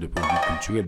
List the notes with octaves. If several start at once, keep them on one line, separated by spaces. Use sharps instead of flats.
D5
C#6
G5
D5
D#5